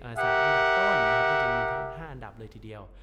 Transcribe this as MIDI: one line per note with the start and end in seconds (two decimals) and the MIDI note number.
0.17 2.04 67
0.17 2.04 70
0.17 2.04 76
0.17 2.04 78